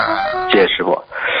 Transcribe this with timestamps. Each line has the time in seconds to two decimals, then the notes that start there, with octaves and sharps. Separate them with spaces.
0.08 E4
0.16 G5
0.25 D#5
0.33 F#4